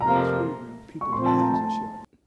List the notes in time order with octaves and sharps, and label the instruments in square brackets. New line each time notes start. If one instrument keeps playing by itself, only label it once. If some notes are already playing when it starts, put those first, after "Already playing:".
[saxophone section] F2 C3 F3 A#3 F4 [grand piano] A#5
[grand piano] C#6
[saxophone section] A#2 F3 C4 [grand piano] C6
[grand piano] A5
A#5
A5